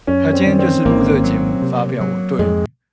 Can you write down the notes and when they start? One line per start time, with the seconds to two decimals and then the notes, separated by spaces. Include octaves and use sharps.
0.07 F#2 C#4
0.33 C4
0.46 D#3
0.59 C4
0.85 G#1 A#3
1.24 F#3
1.62 C3
2.01 F#3
2.39 F2 G#3